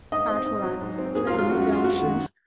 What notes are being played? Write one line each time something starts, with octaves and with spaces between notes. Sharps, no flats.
G#2 D#5
C4
G#2
F#3
G#2
C4
G#2 G#4
F4
F#3
F4
F#2 F#4
F#4
G#3
F4
F#2 F#4
D#3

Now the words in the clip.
发出来，因为目标是